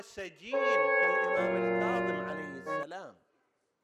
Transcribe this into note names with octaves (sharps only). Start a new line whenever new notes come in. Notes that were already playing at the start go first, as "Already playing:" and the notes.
C4 C#4 A4 B4 C#5
F#2 A#2 F#3 F4
D#3 C#5